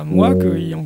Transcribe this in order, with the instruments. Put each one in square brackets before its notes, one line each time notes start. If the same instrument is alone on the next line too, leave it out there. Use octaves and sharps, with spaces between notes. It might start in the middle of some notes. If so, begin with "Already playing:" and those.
[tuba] F#2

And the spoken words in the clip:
à moi qu'il en